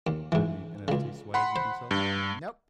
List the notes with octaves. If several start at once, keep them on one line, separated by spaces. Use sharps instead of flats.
D#2
G#2 E3
C#2 C#3
F#5 B5 C6
C5
G2